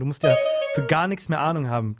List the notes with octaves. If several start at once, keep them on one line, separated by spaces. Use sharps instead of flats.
D#5
C#5
D#5
C#5
A#4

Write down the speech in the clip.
Du musst ja für gar nichts mehr Ahnung haben.